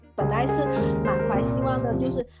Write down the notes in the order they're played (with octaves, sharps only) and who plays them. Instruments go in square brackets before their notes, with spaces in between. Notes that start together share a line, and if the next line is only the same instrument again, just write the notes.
[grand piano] C#2 C#3 G3 G#4
G#4
C5
D#2 C#3 G#3 A#4
C5
A#4
C2 A#2 G3 C4
C5
C#2 C3 F3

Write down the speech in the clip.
本来是满怀希望的，就是